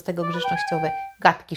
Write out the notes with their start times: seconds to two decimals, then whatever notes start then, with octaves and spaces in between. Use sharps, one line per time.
0.23 D5
0.34 B4
0.45 G5
0.56 G#5
0.67 G5